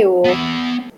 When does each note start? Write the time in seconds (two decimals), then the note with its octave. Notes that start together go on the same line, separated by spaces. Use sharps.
0.24 B3 E5